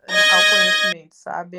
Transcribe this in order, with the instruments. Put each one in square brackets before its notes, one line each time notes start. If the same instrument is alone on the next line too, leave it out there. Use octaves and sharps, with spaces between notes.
[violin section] D#5 G#6 A#6